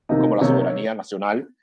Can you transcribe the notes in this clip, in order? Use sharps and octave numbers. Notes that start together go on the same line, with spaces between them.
C3 D#3 A#3 D#4 D#5
C3 D#3 A#3 D#4 C#5